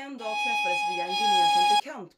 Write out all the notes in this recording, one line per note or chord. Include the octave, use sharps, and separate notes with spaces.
G#5
G#5